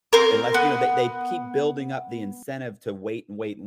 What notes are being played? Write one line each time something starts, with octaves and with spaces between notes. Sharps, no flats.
C4 A#4
B3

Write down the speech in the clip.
unless you know they, they keep building up the incentive to wait and wait and